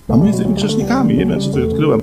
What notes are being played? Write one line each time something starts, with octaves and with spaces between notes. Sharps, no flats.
C#2 A3
G3
B2
F#3
D2 F#3
G3
D3
A3
C#2 G3
C#3
C#2 F#3
C#3 G3
E2 A3
C#3